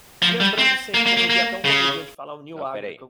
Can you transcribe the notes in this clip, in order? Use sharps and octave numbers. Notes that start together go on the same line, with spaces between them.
F3
G3
C4
A#3
A#3
A#3
A#3
C#3